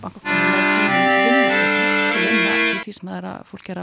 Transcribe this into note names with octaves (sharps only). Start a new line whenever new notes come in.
C3 G3 D4 F4
C4 G4 D5 F5
G3 D4 A4 C5 F5
A3 E4 A#4 F5